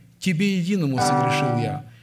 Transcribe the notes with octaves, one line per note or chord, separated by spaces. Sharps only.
D3 E3 G3 B3 F#5